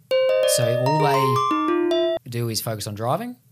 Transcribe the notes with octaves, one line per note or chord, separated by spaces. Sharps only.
C5
D#5
D5
D#5
A#5
G#4
C6
D6
D#4
F4
E5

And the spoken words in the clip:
so all they do is focus on driving